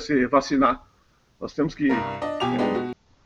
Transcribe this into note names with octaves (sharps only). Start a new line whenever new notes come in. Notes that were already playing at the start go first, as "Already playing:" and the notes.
C2 G2 A#4
D4 D#5
B1 B2 G4 G#5 D6 F7
G#3 B3 D4 D#4 G4
B2 F#4